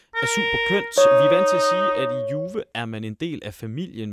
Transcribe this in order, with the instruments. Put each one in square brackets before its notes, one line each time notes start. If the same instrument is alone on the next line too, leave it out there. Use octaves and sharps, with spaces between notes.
[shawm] A#4
[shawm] D#4 [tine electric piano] C#5